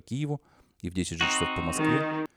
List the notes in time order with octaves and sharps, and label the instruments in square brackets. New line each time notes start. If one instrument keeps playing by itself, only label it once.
[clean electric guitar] C4 D#4 F#4
[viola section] D#3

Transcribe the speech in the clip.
Киеву и в 10 же часов по Москве.